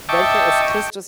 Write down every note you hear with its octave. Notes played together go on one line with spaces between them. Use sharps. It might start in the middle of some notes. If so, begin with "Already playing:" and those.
D#5 E5 G5 A5 C#6 D6